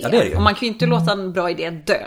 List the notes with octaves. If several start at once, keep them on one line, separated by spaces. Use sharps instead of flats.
F2
E3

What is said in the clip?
Ja, det det. Och man kan ju inte låta en bra idé dö.